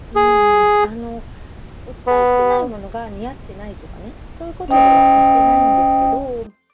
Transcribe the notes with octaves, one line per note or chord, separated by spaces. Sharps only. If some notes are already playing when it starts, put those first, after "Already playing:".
G#4
B3
C#4 C5 D#5 G5 D#6